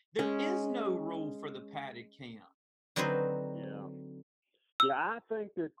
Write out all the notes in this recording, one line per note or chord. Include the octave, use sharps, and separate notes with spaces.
G#3 C#4
D3 F#3 C4 D#4 B4 C5
E6